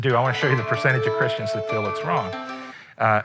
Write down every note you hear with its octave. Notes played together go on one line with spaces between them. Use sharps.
B3
A4
B5
D4 C6
A3
A3 D6
A4
E4
A3
A3
A4
D4 D6
A3
A3
A4
C4
G4